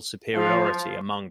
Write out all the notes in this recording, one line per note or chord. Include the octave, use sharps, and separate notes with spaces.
F3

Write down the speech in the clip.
superiority among